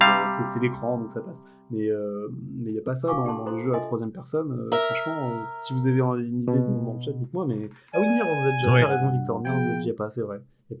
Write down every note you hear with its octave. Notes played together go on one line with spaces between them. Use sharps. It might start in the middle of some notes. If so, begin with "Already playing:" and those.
C3 G3 F5
F#4 F5 G#5 C#6 D6
D4 G4 A4 A5 C6
A4 C5 A#5 C6
F4 A4 D#5 E5 G#5 C6
A#4 E5
B2
D5 G#5
F#5 F#6
F3 B3 G#4 G5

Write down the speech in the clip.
c'est l'écran donc ça passe. Mais mais il n'y a pas ça dans, dans les jeux à la troisième personne franchement si vous avez une idée dans, le chat dites-moi mais ah oui Mirror's Edge t'as raison Victor Mirror's Edge il n'y a pas c'est vrai